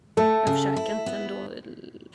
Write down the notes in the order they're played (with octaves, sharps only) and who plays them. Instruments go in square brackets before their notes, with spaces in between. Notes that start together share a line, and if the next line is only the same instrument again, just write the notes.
[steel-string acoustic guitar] A3 [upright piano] A4
[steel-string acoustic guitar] C#3
E4
B3